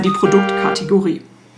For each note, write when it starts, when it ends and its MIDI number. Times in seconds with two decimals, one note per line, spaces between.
0.06 0.25 87
0.25 0.74 55
0.25 0.74 67
0.25 0.91 70
0.25 0.74 77